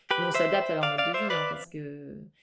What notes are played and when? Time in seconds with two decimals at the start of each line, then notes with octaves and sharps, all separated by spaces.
0.11 G4 B4
0.35 C5 E5
0.83 D5 F5
0.98 D5 F5
1.14 C5 E5
1.30 B4 D5